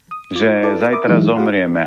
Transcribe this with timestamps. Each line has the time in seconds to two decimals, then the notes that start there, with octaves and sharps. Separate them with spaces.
0.11 D#6
0.35 F4 D6
0.63 E4 A4 B4 D5 A5 D6
0.92 A#4 E5 B5 D6 D#6
1.07 E3 F#3 G#3 D#4 E4
1.35 F#4 G#4 F5 F#5 C6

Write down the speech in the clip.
že zajtra zomrieme.